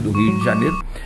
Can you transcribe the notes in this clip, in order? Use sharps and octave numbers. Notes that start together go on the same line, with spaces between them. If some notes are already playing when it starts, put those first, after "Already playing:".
Already playing: D2
C#6
F#3
D6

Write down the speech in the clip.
do Rio de Janeiro,